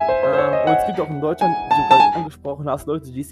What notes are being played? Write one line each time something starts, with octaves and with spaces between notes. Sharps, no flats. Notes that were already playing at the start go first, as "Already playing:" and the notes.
Already playing: E5 G#5
C5
C5
C5
C#5
D#5
F#5
G#5
A5
A5
G#5